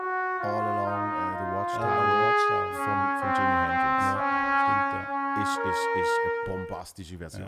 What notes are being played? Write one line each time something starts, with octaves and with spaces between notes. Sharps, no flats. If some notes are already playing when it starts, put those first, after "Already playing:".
Already playing: F#4
F4
D#4
F4
G#4
C#4
C4
C4
C#4
C#4
A#4